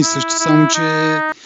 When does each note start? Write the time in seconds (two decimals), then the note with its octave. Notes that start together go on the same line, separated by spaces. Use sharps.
0.02 E4
0.39 E4
0.74 D#4